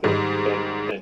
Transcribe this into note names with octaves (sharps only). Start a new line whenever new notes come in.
G#2 D#3 G3 G#3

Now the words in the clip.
that they they